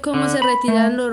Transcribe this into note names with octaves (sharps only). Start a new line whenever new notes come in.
D3
B5
A3